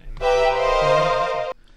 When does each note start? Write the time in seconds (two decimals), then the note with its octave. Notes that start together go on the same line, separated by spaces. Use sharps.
0.21 G4 B4 E5 G5 A#5
0.55 A#4 C5 D#5 F5